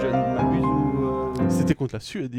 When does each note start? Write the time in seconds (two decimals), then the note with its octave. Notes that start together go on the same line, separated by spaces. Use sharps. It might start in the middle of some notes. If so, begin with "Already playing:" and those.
Already playing: C2 C3 G3 A#4 C5 D5 D#5
0.13 F5
0.38 D2 C3 G3 C4 G#5
0.63 C6
1.39 G2 F3 C4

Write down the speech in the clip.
je ne m'abuse ou. Euh, C'était contre la Suède.